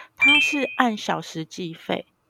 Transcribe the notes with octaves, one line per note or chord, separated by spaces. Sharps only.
D7
G7
E7
D#7